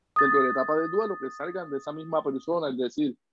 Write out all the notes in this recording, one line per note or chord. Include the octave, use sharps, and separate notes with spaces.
D#6 A6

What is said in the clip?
Dentro de la etapa del duelo, que salgan de esa misma persona, es decir,